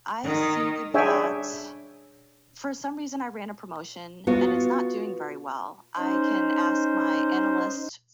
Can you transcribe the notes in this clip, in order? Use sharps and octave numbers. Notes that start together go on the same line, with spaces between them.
D#3
D4 G#4 C#5 E5 G5 G#5
B3 F4 F#4
C#4 D#4 C5